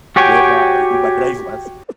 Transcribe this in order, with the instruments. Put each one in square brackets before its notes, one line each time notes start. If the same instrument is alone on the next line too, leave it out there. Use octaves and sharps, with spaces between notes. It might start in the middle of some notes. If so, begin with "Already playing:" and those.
[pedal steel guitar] F#4 G4 C#5 G5 G#5